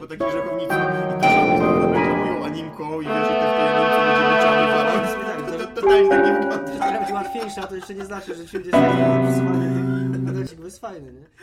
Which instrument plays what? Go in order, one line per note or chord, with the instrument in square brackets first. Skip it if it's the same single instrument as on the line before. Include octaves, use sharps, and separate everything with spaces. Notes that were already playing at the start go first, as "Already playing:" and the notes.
[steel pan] E4 C#5
[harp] D#3 F3 F#3 [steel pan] F#4 C#5 G5
[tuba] F1 [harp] A#2 D3 [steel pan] D#4 [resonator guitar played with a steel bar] G5
[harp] C5 D#5
[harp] D4 [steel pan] A#4 G#5 B5
[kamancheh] A3 B3
[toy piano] G4 G#5
C#4 D4 F4 C5 C#5 F5
G5
[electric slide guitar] C3 F#3 [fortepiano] B3 E5